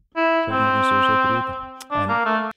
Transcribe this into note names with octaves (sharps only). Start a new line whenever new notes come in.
E4
C4
D4
A#3
A3